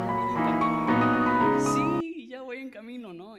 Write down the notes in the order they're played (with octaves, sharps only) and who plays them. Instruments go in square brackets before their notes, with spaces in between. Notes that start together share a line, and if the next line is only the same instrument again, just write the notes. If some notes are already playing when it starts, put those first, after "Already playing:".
Already playing: [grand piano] A#2 F#3 A#3
B5
E3 A#3 D#4 B5
C#6
A#2 F#3 B3 D#4 C#6
D#6
D#6
B5
C#3 G#3 D#4 A#5
D#6